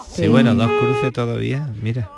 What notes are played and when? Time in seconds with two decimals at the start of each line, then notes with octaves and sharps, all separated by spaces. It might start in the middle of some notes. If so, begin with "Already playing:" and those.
0.25 A#3
0.66 G#4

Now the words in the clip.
Sí, bueno, dos cruces todavía, mira.